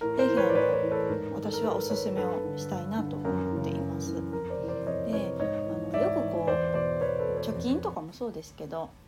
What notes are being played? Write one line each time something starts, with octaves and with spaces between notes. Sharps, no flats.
A2 A#4
A#4 C5
E3
B4 C#5
D5
A2 B4 C#5
B4 C#5
E3
A4 B4
G#2 A#4
D#3
A4
A#4
G#2 A4 B4
D#3 B4 C#5
G2 A4 B4
D3
G2
D3
F#2 A#4
E3
C#3
F#2
C#3 E3
F2 A#4
C5 D5
C3 E3
C5 D5
F2 C#5 D#5
C3 E3 B4 C#5
G#2 C#5 D#5
E3
G#2 D5 E5
E3
E2 C5 D5
B2 C5 D5
E2 B4 C#5
A4 B4
B2
B4 C#5
F2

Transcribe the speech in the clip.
是非あの私はおすすめをしたいなと思っています。であのよくこう貯金とかもそうですけど